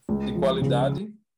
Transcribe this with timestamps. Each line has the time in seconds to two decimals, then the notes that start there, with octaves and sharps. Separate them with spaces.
0.09 C#2
0.35 F3
0.61 C#3